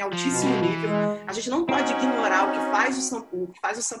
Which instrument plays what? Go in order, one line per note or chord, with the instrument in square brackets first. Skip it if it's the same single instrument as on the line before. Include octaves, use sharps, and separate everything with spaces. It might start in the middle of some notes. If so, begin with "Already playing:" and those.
[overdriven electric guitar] F3
[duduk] B2
[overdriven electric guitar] G3 A#3
E3
[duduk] G#3
[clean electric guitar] C4 F#4 [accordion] C#4 [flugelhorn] D#4